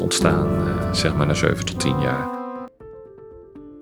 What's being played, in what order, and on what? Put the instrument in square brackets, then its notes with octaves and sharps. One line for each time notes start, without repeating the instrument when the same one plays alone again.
[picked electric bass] G#1 F2 G3 [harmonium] B3 C#4 G4
[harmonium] A#2 D5 E5
C#5
B3 C4